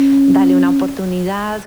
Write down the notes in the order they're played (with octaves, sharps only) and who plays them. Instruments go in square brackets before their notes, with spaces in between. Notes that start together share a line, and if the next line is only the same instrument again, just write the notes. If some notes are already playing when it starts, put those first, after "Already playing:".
Already playing: [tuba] C#4